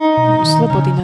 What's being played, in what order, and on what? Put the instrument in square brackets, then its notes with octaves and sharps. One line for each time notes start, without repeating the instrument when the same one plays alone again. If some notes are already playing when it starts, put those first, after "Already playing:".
Already playing: [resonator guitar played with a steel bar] D#4
[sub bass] B2
D#3
[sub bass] C#3 [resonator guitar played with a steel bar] C#4